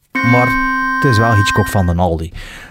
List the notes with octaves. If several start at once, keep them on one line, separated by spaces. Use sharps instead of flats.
C4 C6 G6 A#6 C#7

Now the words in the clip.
Maar het is wel Hitchcock van den Aldi.